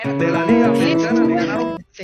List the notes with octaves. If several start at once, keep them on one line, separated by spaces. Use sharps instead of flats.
C#3
E3
E4
A#3
C#3
E3
E4
A#3
C#3
E3
E4